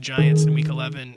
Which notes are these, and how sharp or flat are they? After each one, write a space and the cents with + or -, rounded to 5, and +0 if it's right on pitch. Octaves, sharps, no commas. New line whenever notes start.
D#3 -15 G#4 +20